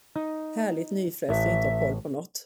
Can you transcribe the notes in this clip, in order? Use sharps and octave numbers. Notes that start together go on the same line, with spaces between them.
D#4
A1 E5